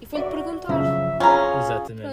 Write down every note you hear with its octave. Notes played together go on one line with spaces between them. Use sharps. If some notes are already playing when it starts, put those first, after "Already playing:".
F#4 D5 E5
F#2 C#3 F3 E5
C#4 F4 G#4 A#5